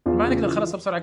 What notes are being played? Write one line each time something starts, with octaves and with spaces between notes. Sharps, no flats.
E2 F4
C#3
E3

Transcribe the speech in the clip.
ما نقدر نخلصها بسرعة.